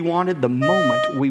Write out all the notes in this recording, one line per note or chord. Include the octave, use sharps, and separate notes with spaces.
D#5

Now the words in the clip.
wanted the moment we